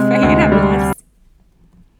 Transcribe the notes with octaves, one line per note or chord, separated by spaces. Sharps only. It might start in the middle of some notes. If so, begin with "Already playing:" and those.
Already playing: C3 G#3
D2
G3